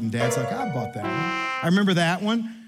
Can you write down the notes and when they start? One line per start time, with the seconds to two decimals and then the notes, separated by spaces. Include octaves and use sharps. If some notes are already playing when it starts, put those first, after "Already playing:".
0.20 A#4 B4 C#5 D5 E5 F5
0.60 F#5
1.03 F#3 C4 E4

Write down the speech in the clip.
And dad's like, I bought that one. I remember that one.